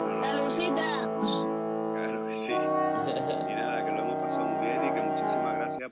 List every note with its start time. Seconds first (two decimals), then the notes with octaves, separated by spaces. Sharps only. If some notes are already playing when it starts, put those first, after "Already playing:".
Already playing: A2 E3
0.68 C#4 E4
1.13 C#4 E4
2.49 F#2 D#3 D#4 F#4
4.29 C#4 E4
4.74 C#4 E4
5.19 G#3